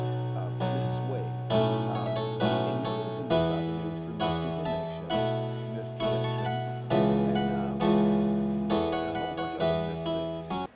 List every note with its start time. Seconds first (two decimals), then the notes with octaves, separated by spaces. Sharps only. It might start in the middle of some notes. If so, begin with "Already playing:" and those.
Already playing: B1 B2 F#3 F#4
0.60 B1 B2 F#3
1.50 B1 A2 A3 C#4 E4 A4
1.95 C#5
2.06 E5
2.16 A4 C#5
2.40 B1 A2 A3 C#4 F#4 B4
2.85 A4 C#5
3.30 E2 E3 B3 E4 B4 E5
4.20 E2 E3 B3 E4 C#5 F#5
4.65 E5 A5
5.10 B2 A3 E4 F#5 B5
6.00 B2 A3 E4 C#6
6.24 A5 C#6
6.38 A5
6.45 F#5 B5
6.90 C#2 C#3 E3 B3 E5 A5
7.35 F#5 B5
7.80 C#2 C#3 E3 B3 A5 C#6
8.70 E2 E3 B3 A4 C#5
8.92 C#5 F#5
9.15 F#5 B5
9.38 C#5 F#5
9.60 E2 E3 B3 B4 E5
10.06 E4
10.51 F#3 C#4